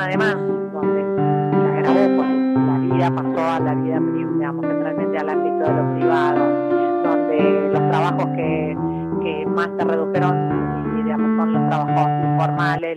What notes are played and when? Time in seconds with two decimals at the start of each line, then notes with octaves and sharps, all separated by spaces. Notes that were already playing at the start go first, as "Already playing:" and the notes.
Already playing: D3
0.14 G3
0.49 G3
0.83 G3
1.18 D3
1.52 G3
1.87 C4
2.22 C4
2.56 C3
2.90 C3
3.25 C4
3.59 C3
3.94 E3
4.28 E3
4.63 D4
4.98 G3
5.33 F4
5.67 C3
6.01 F4
6.36 D4
6.70 F4
7.04 D4
7.39 G3
7.73 D3
8.08 C4
8.42 E2
8.77 E2
9.12 G3
9.46 G3
9.81 G3
10.15 D3
10.50 D2
10.84 A3
11.19 A3
11.54 D3
11.88 D3
12.23 D3
12.57 D3